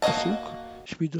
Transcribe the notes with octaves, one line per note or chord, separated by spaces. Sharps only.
A#3 F#4 C#5 D#5 A5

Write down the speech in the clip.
פסוק, יש